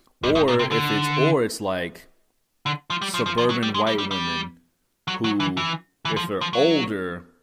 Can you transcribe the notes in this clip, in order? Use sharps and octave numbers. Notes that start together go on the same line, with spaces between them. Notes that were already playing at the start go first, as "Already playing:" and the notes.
G2
G#2
A#2
C3
D3
D3
F3
G3
F3
F3
F3
F#3
G3
G#3
G3
G3
G3
F#3
F#3
E3
E3
E3
F3
F3
F#3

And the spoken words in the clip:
or if it's or it's like suburban white women who, if they're older,